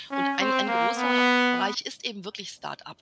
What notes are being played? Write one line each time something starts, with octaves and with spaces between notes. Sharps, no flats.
C#4
C4
A#3
B3